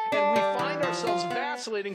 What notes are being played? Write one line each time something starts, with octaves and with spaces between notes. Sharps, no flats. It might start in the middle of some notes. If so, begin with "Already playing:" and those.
Already playing: A4
D4
G3
E3
F3
F4
B3